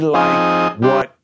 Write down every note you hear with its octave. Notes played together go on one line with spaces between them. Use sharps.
F3 C4 D#4 G#4 D#5
G3 D4 G4 C5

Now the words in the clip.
like what